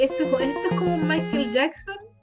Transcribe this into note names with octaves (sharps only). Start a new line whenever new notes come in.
F4 C5
F3
F4 A#4
F4
F3 G#4
F3
F3
F3
A#3